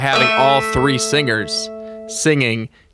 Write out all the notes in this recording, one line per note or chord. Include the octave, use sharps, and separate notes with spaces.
A3 E5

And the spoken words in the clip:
having all three singers singing